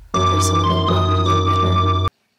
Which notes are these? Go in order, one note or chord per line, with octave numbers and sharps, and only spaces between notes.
F#2 D6
D#3
D6
D#3
C6
F#2
F#2 D#6
D#3
F#2 D6
D#3
F#2
D#3